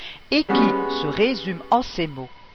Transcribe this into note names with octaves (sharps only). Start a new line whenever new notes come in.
G3 G#3 B3 C#4 F#4